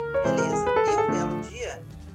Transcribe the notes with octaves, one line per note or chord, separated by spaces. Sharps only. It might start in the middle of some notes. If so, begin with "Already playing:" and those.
Already playing: A#4
C#5
C3 E3 G#3 C5
A#4
G#4
B4
A4
G#4
A4
D3 F3 A3